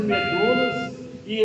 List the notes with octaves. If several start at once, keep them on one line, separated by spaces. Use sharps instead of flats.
F5